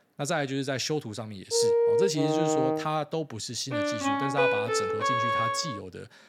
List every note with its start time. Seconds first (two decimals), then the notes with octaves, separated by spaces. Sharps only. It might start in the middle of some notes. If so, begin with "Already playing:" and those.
1.52 A#4
2.16 D#3
3.71 D4
4.02 C#4
4.37 B4
4.68 A4
5.01 C#5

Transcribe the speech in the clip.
那再来就是在修图上面也是，哦，这其实就是说它都不是新的技术，但是它把它整合进去，它既有的